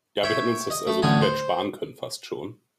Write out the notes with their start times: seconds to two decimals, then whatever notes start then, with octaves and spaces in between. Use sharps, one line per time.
0.23 C#5 E5 G5
0.70 D#5
0.87 A3
1.02 A1 D2 D3 F#3 G#5 D#6
1.21 C5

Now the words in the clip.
Ja, wir hätten uns das also komplett sparen können, fast schon.